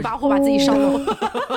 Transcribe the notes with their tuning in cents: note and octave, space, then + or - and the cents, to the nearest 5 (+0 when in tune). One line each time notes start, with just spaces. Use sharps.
C#4 +0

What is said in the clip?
把火把自己烧了。